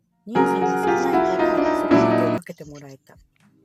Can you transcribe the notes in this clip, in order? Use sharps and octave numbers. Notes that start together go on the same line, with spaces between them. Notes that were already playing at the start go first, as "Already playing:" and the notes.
C#3 F#3 G#4 A#4
F#4 G#4
G#4
F4 G4
E4 F#4
D#4 F4
D4
D#4
A#2 F#3 D4 E4
D#4